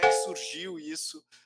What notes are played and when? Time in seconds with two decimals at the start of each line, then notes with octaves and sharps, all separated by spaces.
0.03 A4 C5 F5 F#5 G#5